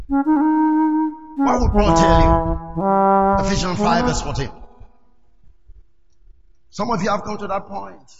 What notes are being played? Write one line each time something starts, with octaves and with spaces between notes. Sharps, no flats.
C#4
D#4
C#4
D#4
C#4
B3
G#3
E3
E3
G3
G#3
A#3
B3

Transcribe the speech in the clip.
What would Paul tell you? Ephesians 5 verse 14. Some of you have come to that point.